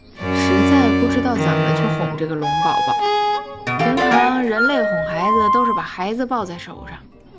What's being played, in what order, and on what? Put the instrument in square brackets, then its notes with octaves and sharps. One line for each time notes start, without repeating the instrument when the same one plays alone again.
[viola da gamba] F#2 C#4 D5
D#3 E3
[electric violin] G#5
G#4
[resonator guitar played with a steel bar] B2 D#5
E3 G4 A4 F5
F4 A4 C5 D5 F#5
A#3 B3 F#4 A#4 D#5 G#5
[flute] F6
D#5
C6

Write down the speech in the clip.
实在不知道怎么去哄这个龙宝宝。平常人类哄孩子都是把孩子抱在手上，